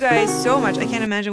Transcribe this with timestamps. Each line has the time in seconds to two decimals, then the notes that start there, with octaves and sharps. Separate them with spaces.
0.11 D#3
0.17 G#4
0.27 C3 F#4
0.45 D#3
0.63 C3
0.80 A#2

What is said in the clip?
guys so much. I can't imagine